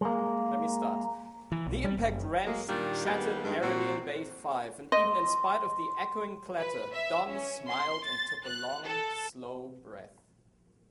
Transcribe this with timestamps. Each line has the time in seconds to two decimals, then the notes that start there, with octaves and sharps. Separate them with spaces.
0.01 G#3 A#3
1.52 E3
1.66 B1
1.84 G3
1.97 F#1
2.45 F#3 G#3 A#3
2.67 A#2 D#3 G3 A#3 D4 F4
3.05 D#2 G3 G#3 A#3 B3 G4
3.44 G2 G#3
3.62 A#2 C4 F#4
4.92 D#5 C6
6.59 B4
6.94 E5
7.29 C#4
7.68 C6
8.06 A6
8.44 F#6
8.85 A4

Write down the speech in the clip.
Let me start. The impact wrench chattered merrily in Bay 5, and even in spite of the echoing clatter, Don smiled and took a long, slow breath.